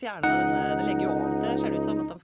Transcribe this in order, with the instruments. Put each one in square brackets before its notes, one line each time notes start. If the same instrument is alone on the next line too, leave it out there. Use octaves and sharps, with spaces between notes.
[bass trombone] C#2 [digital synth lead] D#4 [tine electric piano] F#5